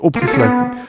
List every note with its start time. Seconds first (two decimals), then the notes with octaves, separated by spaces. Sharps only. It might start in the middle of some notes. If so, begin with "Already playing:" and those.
0.16 A#3
0.22 F4
0.28 A4
0.33 C#4
0.39 B3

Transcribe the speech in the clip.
opgesluit nie.